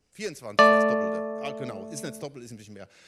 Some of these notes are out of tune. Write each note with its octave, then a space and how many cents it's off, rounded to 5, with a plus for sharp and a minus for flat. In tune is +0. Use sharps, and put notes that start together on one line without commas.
A3 +0 D5 +0